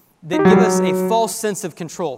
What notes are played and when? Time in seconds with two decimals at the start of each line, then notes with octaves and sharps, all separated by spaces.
0.33 D#4
0.39 G4
0.45 F#3
0.51 G3
0.57 F#3